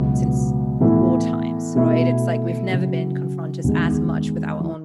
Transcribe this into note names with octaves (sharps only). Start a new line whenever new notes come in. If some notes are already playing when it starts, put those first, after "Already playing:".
Already playing: C#2 B2 F#3 B3 F#4
A2 E3 B3 E4
B2 A3 E4 A4
C#3 F#3 C#4
E2 D#3 G#3
E3